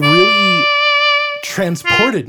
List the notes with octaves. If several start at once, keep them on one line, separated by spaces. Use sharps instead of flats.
D5
F4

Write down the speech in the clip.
really transported